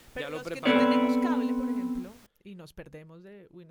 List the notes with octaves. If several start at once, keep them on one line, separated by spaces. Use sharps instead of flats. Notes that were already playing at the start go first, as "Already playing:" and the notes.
B3 C4 A4 B4 C#5 D5